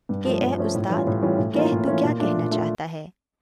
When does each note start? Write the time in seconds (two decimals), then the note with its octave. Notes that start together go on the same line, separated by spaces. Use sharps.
0.09 G2
0.25 F3 A3 C#4
0.41 G2
0.58 F3 A3 C#4
0.75 A2
0.90 E3 G3 C#4 F4
1.07 A2
1.22 E3 G3 C#4 F4
1.38 A2
1.54 E3 A#3 C#4 F4
1.72 A2
1.87 E3 A#3 C#4 F4
2.03 A#2
2.20 A3 D4 F4
2.36 A#2
2.51 A3 D4 F4